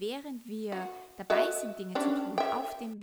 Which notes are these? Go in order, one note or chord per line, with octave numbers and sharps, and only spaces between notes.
F#4
F#4 D#5 E5
C#4 D4 G4
E5 G5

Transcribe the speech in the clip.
während wir dabei sind, Dinge zu tun, auf dem